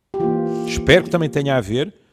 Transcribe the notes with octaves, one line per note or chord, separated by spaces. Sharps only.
G4
E3 A#3 F4